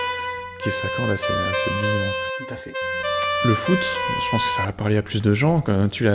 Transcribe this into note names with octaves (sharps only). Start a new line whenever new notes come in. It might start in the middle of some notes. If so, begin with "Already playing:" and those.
Already playing: B4
C5
D5
C5
C5
C5
D5
C5
B4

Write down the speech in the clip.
qui s'accorde à, cette vision. Tout à fait. Le foot, je pense que ça va parler à plus de gens, comme tu l'as